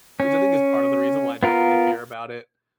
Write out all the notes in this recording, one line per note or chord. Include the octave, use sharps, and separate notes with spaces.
C#4
B3 F4 A#4